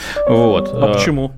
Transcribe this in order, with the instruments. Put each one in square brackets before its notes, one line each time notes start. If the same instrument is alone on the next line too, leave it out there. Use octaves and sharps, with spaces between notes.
[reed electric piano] D5
B3 C#5
G3
B2